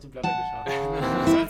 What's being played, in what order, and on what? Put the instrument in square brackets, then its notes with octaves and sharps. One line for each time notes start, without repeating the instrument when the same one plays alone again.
[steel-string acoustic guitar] F#5 A5
[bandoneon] C#3
D#2 E3 C4
[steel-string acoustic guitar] E4